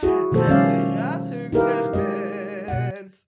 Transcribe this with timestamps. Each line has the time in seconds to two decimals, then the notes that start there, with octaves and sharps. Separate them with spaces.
0.03 E4 F#4 G#4
0.32 B2 D#3 F3 A3 A4 C5
0.47 D#3 F3 G3 C#4 D5 F5
1.52 D#4 E4 G4 A#4 B4 F5
1.93 G#3 G4 D#5
2.68 B2 F#5